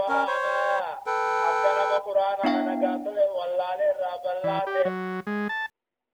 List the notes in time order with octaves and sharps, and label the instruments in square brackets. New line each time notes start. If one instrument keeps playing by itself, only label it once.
[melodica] C#4 A#4
C5 C#5
A4 B4 G5
[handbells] B3 D4 E4 F5 G5
[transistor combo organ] E3
G4
F#3
G#3
A5